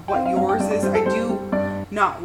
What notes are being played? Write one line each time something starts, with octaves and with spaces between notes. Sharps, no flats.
G5
C4 F5
F5
G2 F5
G5
G2 D5
D5
G3 C5
A4
G3 C5
G3
G2 D5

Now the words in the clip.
what yours is. I do not